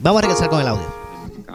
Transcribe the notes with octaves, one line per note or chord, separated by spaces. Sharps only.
F4 G#4 A#4 C#6 D6